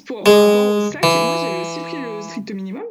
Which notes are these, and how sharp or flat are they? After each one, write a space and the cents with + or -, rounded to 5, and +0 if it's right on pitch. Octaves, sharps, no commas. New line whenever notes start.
G#3 -5
E3 +20